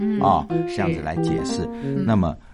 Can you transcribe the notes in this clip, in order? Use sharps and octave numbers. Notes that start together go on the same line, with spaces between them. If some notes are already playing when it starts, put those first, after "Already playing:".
Already playing: G4
C#3
E3 F4
E3
E3 G4
G4
C4
A#3
C#3